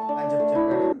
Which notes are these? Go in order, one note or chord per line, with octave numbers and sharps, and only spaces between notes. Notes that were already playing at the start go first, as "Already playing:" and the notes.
Already playing: A3 A5
D4
D4
A3
E4
F#3